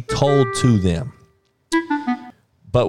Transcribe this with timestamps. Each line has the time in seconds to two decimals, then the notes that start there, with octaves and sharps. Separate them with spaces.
0.09 A4
0.25 G4
1.73 E4
1.90 D4
2.07 B3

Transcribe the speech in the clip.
told to them. But